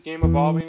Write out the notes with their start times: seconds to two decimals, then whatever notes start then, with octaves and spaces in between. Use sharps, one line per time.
0.23 E2 E3